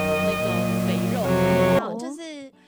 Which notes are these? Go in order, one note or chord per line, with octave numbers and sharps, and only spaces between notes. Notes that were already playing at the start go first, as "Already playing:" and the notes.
Already playing: F#2 D#3 F#3 D#5
A#2 F#3
F2 C3 F#3 C#5